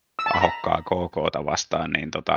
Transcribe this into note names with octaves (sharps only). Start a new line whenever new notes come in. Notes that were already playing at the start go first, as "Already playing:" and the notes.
E6
A5
B5
A#5